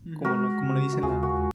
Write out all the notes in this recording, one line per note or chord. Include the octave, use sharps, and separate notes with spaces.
G#3 F#4 A#4
C#3
F#4
D#2 F4 G#4
F#4 A#4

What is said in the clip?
como, lo, como le dicen la,